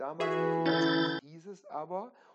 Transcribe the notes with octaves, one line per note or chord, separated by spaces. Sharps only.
E3 F#4 G#4 E5
D3 C#4 E4 G6 A6